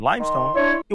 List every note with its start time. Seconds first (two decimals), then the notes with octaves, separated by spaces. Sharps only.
0.20 D#3 C6
0.55 D4 E4 C#5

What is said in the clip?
limestone, it